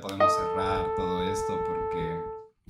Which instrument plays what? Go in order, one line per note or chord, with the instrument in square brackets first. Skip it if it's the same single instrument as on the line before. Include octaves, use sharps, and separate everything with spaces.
[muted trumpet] A4 [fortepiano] D#5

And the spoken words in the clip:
podemos cerrar todo esto porque